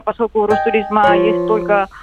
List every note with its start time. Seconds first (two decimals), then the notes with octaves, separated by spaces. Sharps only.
0.50 D#5 G5 G#5
1.03 F3 C#5